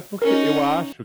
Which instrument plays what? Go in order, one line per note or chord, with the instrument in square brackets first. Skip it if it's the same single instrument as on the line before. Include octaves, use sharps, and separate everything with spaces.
[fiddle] C#4 D#4 [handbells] A#4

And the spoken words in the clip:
porque eu acho